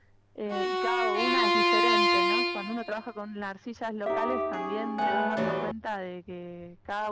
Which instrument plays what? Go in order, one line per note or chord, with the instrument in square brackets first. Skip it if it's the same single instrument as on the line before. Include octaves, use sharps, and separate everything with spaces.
[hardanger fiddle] F#4
F4
[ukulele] D#4 E5 [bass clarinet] G4
[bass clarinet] C#4 [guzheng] G#4
[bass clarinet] A3 [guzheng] B3 F#5 [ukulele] G#5
[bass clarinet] D#2 [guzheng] E3 F#3 [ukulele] D5